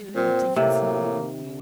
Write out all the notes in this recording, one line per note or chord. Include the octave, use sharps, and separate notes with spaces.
A#2 C4
A2 C3 A#3